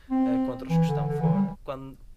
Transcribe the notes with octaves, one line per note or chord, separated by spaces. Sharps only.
C4
E3
D3
D3
E3
G3